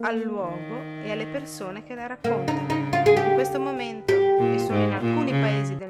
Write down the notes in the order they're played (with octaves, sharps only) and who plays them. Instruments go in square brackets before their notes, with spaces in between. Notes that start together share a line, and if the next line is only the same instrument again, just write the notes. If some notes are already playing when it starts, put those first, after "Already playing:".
Already playing: [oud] A#3
[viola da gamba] D#3
[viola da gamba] C#3 [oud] A#3
[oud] D#4
D#4
F4
G#4
G4
G4
[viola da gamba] A#2
G#2
A#2
C#3